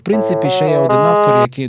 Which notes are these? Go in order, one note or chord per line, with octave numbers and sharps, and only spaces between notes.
A2
F#3
E3
G#3